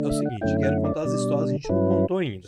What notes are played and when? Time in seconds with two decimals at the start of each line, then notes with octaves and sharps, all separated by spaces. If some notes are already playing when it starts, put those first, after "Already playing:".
Already playing: D3 A3 D4
0.09 E5
0.25 F#5
0.41 F#2 D3 A3 C#4 E4 G5
0.63 F#5
0.85 D5
1.05 B2 G3 D4
1.65 A4
1.69 G2 F#3 C#4 E4 B4